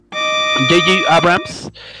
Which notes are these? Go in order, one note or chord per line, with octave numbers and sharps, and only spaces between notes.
D#5 D6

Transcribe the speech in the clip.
J.J. Abrams